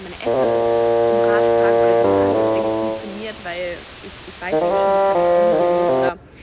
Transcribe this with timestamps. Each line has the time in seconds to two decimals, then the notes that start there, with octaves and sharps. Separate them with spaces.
0.26 A#2
0.35 C3
0.44 A#2
2.03 G2
2.33 A2
2.63 A2
4.52 D#3
4.61 F3
4.71 G3
5.14 F3
5.52 D#3
5.59 F3
5.89 C3